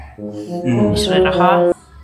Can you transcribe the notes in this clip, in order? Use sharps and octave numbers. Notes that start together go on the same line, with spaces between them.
G#2
F3
G#3
F#3
F3